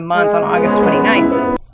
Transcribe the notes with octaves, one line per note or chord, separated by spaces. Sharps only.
G#3
G#3
B3
G#3 C#4
B3
E4
B3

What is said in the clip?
month on August 29th.